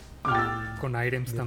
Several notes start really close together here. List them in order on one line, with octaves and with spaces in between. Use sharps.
D6 F6 G5 A6 E6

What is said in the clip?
Y... Con items también.